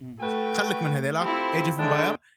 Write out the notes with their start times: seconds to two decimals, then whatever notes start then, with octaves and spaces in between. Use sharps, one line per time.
0.20 A3 F#4 B4 G5
1.20 C4 E4 F4 G4 A4
1.77 D3 F#3 G#3 D4 E4 G5